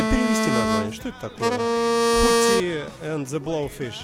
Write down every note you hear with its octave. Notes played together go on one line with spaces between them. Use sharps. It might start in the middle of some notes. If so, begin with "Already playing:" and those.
Already playing: A3
A#3
B3
A#3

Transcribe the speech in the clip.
это перевести название? Что это такое? Хутти and the Blowfish.